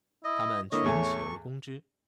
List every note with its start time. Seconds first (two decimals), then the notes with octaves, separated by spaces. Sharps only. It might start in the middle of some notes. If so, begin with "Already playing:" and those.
0.24 E4 D#5
0.72 D3 A#3 E4 C#5 D#5
0.85 E2 A2 G#5 C#6